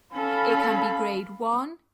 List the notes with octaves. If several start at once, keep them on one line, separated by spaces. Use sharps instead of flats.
C#4 A4 F5 B5